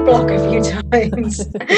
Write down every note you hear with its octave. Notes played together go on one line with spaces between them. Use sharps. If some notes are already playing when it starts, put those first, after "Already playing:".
Already playing: D2 E4 A4
D3 B4 E5
G3 A4 D5
D2
D2
D3
G3
D2